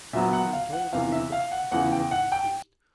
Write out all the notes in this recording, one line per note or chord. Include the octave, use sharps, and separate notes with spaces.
A#2 F#3 B3 E5
F#5
F5
F#5
E2 C3 E3 F5
E5
F5
F#5
E2 C#3 E3 F#5
G5
F#5
G5